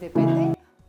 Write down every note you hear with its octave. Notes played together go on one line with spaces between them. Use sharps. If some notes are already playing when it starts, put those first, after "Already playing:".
C#3 E3 G#3 E4